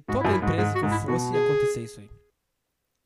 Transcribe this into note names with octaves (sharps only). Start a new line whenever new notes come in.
G#2 F#4
E4
F#2
E4
G#2
F#4
G#2 G#4
F#4
G#2
E4
B2 F#4
G#4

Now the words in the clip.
Toda empresa que eu fosse ia acontecer isso aí.